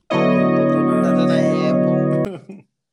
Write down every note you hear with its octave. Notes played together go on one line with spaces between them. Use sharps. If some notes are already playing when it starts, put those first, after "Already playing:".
D3 F#3 B3 E4 C#5 D#5